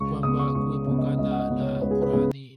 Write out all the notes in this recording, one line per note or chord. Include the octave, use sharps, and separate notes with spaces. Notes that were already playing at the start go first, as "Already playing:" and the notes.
Already playing: C#2 C#6
C#3 B3 D#6
C#6
C#2 C#6
C#3 B3
D#5
C#2 D#5
F#5
D#5
C#3 B3
C#5
C#2 B4
G#4
B4
C#3 B3 G#4